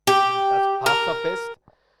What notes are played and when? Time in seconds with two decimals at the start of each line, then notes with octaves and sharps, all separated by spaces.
0.07 G4
0.86 A#4